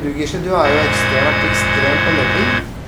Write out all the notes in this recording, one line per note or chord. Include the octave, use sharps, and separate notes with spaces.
F#2 A#2 G#3 C5 F#5 G#6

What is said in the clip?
du, Gisle, du har jo ekstrem, vært ekstrem på løping.